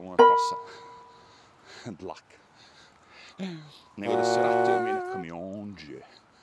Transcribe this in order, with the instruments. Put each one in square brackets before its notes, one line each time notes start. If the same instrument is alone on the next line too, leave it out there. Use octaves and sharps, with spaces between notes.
[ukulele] A#4 B5
[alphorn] A#2 [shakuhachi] F#4